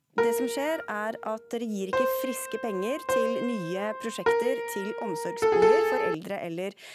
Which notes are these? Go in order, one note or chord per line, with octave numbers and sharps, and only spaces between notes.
A#4
C5
C5
A#4
A4
G#4
A4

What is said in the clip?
det som skjer er at dere gir ikke friske penger til nye prosjekter til omsorgsboliger for eldre eller